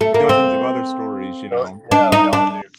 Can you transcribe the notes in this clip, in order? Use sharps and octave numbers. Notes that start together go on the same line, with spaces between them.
A3
A#3
C4
D4
D#4
D4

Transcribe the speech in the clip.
dozens of other stories, you know. Yeah, we all do.